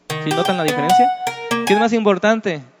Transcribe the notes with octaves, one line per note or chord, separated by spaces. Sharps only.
D#3
G4
G5
B3
F#5
A#4
A#3
G#5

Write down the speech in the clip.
¿Sí notan la diferencia? ¿Qué es más importante?